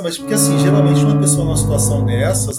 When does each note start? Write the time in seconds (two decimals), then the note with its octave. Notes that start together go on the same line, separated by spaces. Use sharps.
0.20 D3 C#4
1.34 G#1 B2